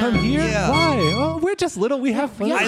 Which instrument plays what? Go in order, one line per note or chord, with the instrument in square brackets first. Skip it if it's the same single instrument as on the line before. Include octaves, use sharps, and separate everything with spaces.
[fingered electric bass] C2 C3 D#3 F#3 [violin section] C#6
[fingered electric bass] F2 C#3 F3 [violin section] C#6
[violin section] C#6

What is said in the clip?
come here Yeah. why oh we're just little we have fun Yeah.